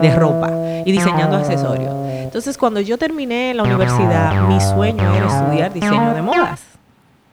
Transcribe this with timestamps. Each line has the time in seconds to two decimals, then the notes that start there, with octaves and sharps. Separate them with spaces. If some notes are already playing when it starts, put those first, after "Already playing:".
Already playing: E3
0.97 F3
1.14 D#3
1.31 D3
1.48 C#3
1.64 C3
1.86 C#3
2.09 C3
3.64 B2
3.81 B2
3.98 A2
4.14 G2
4.31 G2
4.99 G2
5.14 G#2
5.31 C#3
5.48 D3
5.82 G#3
5.98 A#3
6.32 F4